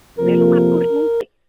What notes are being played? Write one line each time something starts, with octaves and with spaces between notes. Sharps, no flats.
F2 C3 F3 A#3 A#4